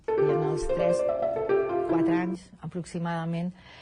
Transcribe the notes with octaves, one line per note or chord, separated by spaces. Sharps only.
A4
G4
F4
C5
D5
C5
D5
E5
E5
A4
G4
F4
E4